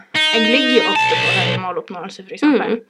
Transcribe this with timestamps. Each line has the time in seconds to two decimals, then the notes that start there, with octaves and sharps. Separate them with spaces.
0.15 D#4
0.96 B1 A5